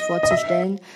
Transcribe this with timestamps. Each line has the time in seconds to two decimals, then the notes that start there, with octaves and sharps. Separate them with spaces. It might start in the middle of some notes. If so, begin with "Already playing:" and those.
Already playing: D#5
0.23 D#5
0.31 E5